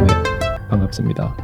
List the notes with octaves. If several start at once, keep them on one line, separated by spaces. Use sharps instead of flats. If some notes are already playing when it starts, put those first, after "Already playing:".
Already playing: E2 B2 G3
A4
C5
E5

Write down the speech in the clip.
네, 반갑습니다.